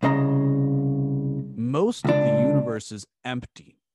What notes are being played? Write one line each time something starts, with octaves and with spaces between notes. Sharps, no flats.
C2 C#3 D#5 A#5
C#2 D4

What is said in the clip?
Most of the universe is empty,